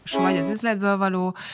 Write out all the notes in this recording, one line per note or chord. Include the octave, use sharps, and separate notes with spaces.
C#4 E4 G#4